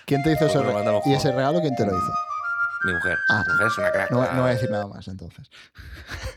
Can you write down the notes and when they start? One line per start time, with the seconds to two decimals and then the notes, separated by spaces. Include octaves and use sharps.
0.12 F5
0.35 D#5
0.58 F5
0.80 D#5
1.02 G5
1.25 D5
1.46 D#5
1.70 F5
1.92 D#6
2.13 D#6
2.29 D6
2.43 F6
2.59 F6
2.69 F6
2.81 G6
2.92 G#6
3.03 G6
3.48 F6
3.63 D6
3.78 D#5
3.92 D5
4.15 C5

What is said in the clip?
¿Quién te hizo ese lo regalo? ¿Y ese regalo quién te lo hizo? Mi mujer. Ah, Mi mujer es una crack. No, Ah. no voy a decir nada más entonces.